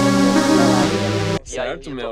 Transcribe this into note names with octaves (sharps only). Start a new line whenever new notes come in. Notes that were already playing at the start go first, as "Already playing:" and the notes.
Already playing: B2 G3 C#4 C#5
D#4
G#2 E3 G3